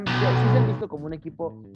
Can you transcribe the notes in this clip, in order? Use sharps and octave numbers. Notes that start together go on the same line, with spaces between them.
B1